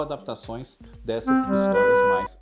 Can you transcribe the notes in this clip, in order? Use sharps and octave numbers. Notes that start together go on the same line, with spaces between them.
C4
G3
B4